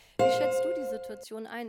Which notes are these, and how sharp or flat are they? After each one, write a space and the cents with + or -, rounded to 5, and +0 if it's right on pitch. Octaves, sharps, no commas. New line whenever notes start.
C5 +0 F5 +30